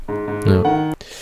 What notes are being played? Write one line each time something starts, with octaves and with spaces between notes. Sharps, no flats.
G#2
G#2
A3
D#3 F#5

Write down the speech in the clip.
Ja.